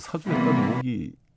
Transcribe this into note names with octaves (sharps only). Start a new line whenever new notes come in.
C3 E3 G3 A#3 B3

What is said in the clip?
사주했다는 의혹이